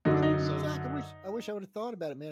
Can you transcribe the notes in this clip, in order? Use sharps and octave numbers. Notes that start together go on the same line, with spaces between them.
F#2 D3 F#3 D#4
D4
D#4
D#4